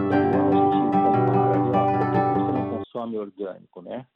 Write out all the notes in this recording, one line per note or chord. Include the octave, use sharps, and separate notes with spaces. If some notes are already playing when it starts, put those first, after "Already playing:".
Already playing: G2 B2 D5 E5
D3 G5
G2
G3
G2
G3 E5
B2
G3
G2
G3 D5
B4
B2
A4
G3 A4
G2
A3